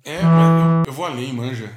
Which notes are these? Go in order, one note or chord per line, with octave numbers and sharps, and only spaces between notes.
E3